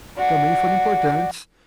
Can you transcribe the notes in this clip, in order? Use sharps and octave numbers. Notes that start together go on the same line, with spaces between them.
F#4 D5